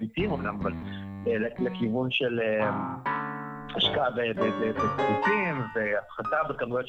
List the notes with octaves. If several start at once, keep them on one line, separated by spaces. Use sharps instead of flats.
F1
E2
G2
F#3
G#2 C3 F3
D3 A3 C#4 B5
A1 G2 F#5
G3 D4 C#5
F#1 C#4 D6
C#4 D4 G#4 C5 G#5
A5 A#5 C6 D6 F#6 A#6
D#6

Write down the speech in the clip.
איטיים אמנם, אבל אה, לכיוון של אה, השקעה בתחליפים והפחתה בכמויות